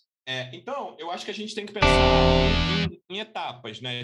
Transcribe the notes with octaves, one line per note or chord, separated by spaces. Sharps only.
D#1 E2 C3 D4